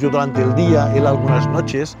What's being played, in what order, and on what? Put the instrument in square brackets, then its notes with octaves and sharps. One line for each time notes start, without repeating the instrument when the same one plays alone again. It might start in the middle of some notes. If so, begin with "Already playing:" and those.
[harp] B3
A2
A2
D3
D3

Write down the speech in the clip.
Yo durante el día, él algunas noches.